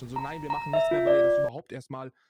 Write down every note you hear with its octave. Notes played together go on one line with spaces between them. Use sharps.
A#5
A#5
E5
F4
D5